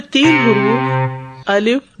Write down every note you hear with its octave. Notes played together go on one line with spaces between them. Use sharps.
C3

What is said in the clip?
تین حروف، الف،